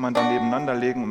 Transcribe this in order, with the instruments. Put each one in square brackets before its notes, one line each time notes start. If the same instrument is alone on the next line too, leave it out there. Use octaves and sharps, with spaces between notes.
[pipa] D4 F#4